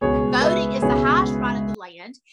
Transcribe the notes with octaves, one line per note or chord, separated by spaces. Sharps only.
C#2 B2 B3 G#4 C#5
B4 E5
C#2 B2 B3 G#4 C#5